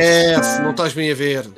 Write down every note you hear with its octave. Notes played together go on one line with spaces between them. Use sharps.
A#2 C4 D5 G5